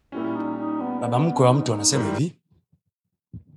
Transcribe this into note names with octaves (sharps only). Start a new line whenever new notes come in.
A#2 G3 C#4 E4
D#4
D#4
B3
B3
B3
C#4
D#4
D#4
G#2 D#3 G3 E4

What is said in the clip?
Baba mkwe wa mtu anasema hivi